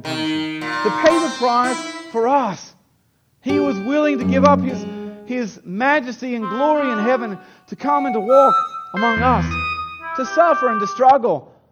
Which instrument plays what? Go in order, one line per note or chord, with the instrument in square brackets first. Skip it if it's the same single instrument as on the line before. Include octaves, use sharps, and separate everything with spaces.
[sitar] D#3
A#2
C4
E4
[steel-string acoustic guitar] G4
F#2
G#3
[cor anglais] C4
D4
F#4
[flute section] F#5
D#6 E6
[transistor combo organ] C5
E2
D#6
[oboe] E4
G4